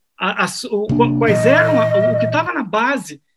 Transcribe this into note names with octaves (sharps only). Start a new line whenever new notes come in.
C3 A#3 D4
A#2 E3 D#5